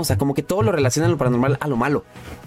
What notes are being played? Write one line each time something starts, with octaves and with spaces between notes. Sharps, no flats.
G2
A2
A#2
A#2
C3
C3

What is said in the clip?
O sea, como que todo lo relacionan lo paranormal a lo malo.